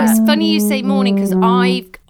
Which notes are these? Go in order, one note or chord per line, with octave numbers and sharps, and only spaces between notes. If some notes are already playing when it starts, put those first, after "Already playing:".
Already playing: A3
G#3
G3
F#3